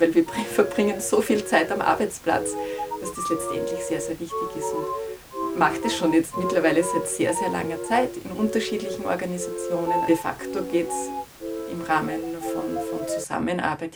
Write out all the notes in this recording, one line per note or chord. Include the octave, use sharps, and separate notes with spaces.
F4 A#4 C#5 A#5
G#5
G5
F#5
G5
F#4 A#4 C#5
D#4 G#4 B4 G#5
G#5
G#5
A#5
C6
D6
F4 A#4 C#5
F#4 A4 C#5 C#6
A#5
B5
C6
E4 G4 C5 C6
A#5
A5
A#5
F#4 A#4 C#5 C6
B5
A5
F4 A#4 C#5 A#5
A5
F#4 A4 C#5
F4 A4 C5
A5
C#4 F#4 B4
G#5
E4 A4 C5
G5
F#5
F#5
E4 A4 C5 G5
F#5
F5
F5
E5
D#5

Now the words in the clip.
weil wir verbringen so viel Zeit am Arbeitsplatz, dass das letztendlich sehr, sehr wichtig ist. Und macht es schon jetzt mittlerweile seit sehr, sehr langer Zeit in unterschiedlichen Organisationen. De facto geht es im Rahmen von, von Zusammenarbeit